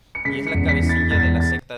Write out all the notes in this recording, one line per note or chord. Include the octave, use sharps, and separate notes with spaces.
C#7
C#3 B6
C#7
E2
B6
E4
A6
E2 A6
A6